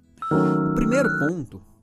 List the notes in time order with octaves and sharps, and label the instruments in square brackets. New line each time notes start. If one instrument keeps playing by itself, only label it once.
[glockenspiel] E6
[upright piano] D#3 F#3 A3 C#4 [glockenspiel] F6
[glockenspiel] F6
F#6